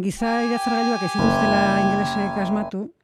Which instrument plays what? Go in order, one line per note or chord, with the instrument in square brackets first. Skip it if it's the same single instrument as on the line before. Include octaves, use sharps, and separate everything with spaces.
[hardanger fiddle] G4 G#5
[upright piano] F#1